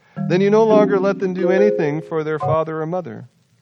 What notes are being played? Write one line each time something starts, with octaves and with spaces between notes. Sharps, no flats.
D#3 G3
F3 G3 C4 D4 F#4 G4
F4 C5
G#4 C5
A2 C#3 C#5 F#5 C6